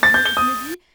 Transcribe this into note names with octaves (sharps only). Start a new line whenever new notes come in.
A6
G6
G7
D#6